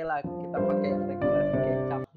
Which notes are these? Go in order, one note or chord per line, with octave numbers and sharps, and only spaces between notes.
F3
G2 C5
F4
G1 D5
C3